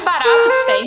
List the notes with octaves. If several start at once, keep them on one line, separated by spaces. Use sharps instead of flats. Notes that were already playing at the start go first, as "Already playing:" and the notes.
A#4
C5
C5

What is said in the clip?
barato que tem.